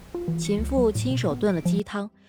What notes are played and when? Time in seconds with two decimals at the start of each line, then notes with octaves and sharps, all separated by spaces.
0.15 F4
0.28 E3
0.45 C#7
0.59 C#2
0.78 F#3
0.95 A2
1.11 B2
1.31 B3
1.49 D7
1.65 F3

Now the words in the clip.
秦父亲手炖了鸡汤，